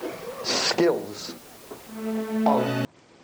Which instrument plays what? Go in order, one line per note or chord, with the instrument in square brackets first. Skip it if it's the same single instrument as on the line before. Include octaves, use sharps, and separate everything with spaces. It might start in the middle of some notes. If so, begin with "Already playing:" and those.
[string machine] A3
B2 C#4 D#5 A5 F#6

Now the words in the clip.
skills of